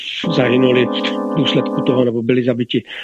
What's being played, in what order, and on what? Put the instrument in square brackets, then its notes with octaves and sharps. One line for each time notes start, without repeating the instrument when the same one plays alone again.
[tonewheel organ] G#3 B3 C4 D4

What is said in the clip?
zahynuli v důsledku toho, nebo byly zabiti,